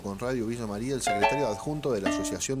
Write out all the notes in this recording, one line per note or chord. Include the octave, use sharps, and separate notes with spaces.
C5 F5
C#5 E5 G5 A5
D4 D#5 E5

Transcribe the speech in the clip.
con Radio Villa María el secretario adjunto de la Asociación